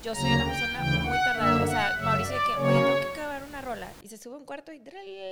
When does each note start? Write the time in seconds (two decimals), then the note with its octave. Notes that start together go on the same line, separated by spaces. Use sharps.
0.14 D2 C#3 F#3 A#3 A#5
0.45 G5
0.74 D2 C#3 E3 G5
1.05 F#5
1.35 F#2 D3 A#3 E5
1.65 F#5
1.95 F#2 C#3 F#3 E5
2.25 D5
2.55 C#3 F#3 A#3 C#4 C#5